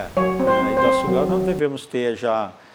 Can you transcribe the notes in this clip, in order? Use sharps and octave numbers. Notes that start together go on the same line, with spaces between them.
F#3 C#5
C4
C5
C4
C5
C4
F#3
F#3